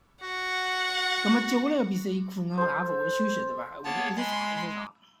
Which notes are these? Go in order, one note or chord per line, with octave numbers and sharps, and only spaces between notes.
F#4 F#5
A4 C5
A#3 B3 C#5 F#5 A5
G#3 G#5 B5 C6